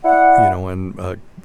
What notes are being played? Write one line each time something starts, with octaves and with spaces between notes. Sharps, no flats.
E4 D5 F#5